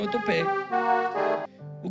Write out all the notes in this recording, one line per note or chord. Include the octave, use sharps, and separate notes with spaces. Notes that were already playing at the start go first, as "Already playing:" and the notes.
G#4
G4
A#3 F#4
D#3 G3 A3 G#4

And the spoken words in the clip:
eu topei. O